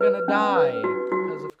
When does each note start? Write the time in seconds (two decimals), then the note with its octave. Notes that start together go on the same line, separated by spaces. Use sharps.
0.01 B4
0.28 C#4
0.56 B4
0.84 F#4
1.12 F#4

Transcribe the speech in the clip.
gonna die because of